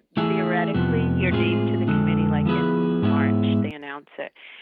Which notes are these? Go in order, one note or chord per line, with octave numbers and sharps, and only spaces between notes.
E3 A3 E4 G#4
F2 C3 F3 B3
A2 G#3 C4 F4 G#4
F2 D3 G#3 D4 A4
F3 B3 E4 G#4 B4
G#2 G#3 B3 E4